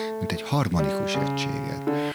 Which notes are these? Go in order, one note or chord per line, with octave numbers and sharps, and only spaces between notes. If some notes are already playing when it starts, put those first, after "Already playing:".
Already playing: A3
G3
C#3
D3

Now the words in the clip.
mint egy harmonikus egységet,